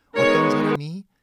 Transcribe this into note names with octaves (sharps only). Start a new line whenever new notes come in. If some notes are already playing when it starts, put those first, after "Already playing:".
D#3 G#3 B3 A#4 C#5